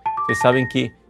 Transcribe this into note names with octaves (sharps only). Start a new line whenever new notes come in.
A5
D6
A#6
A5
A#6